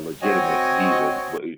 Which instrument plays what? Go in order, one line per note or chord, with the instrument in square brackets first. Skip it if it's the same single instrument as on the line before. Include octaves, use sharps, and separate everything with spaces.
[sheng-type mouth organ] C4 F#4 C#5 D#5 G#5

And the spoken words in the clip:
legitimate visa, you